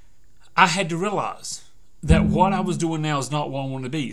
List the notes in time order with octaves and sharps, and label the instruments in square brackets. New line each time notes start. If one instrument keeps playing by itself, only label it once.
[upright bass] E3 G#3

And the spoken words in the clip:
I had to realize that what I was doing now is not what I want to be.